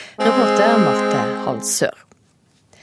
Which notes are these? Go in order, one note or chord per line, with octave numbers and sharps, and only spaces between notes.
G#3 C4